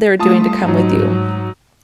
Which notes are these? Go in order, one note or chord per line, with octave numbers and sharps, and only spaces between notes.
G3 A3 F4 A5 D#6
G#2 F#3 D#4